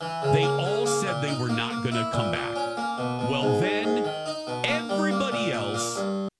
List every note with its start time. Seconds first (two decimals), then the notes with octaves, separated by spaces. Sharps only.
0.01 E3
0.22 C#3
0.43 A#3
0.65 C#3
0.86 A#3
1.07 A#2
1.28 D#4
1.49 A#3
1.70 A#3
1.92 E4
2.13 A#2
2.34 A#2
2.56 C#4
2.77 A#3
2.98 B2
3.19 B2
3.41 G#2
3.62 G#2
3.83 G#2
4.05 D#3
4.26 D#4
4.47 B2
4.68 A#3
4.89 G3
5.11 A#3
5.32 A#2
5.53 A#2
5.74 A#3
5.96 G2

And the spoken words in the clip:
They all said they were not going to come back. Well, then everybody else